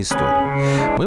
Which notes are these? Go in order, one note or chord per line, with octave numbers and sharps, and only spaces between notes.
C#4 G#4 B4
C#3
E3 G#3 D4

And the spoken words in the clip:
история. Мы